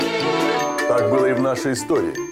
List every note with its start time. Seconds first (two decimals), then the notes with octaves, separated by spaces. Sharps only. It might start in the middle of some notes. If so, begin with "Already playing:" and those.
0.23 F#4
0.33 E4
0.43 D4
0.54 B3
0.68 D4
1.13 E4